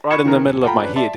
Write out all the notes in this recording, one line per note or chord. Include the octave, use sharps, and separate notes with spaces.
B5 C#6 G#6 C#7 E7
D#3 B3 A#4
D#1
F4 A4 F#5 G5 A#5 B5
C#4 D4 B4
D5 E5 A5 C6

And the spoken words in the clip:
right in the middle of my head.